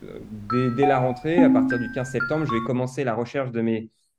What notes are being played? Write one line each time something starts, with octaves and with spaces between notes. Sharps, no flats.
E6
F#5
C4
G6
F6
C#6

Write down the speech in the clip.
dès, la rentrée, à partir du 15 septembre, je vais commencer la recherche de mes